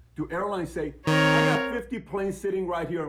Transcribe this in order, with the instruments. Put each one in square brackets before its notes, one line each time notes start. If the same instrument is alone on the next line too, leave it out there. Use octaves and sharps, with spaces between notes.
[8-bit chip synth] D#3 [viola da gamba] C4 A#4 C#5